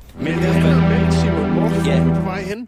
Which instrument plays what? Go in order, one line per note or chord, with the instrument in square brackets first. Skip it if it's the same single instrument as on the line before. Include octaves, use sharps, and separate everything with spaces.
[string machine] E2 G3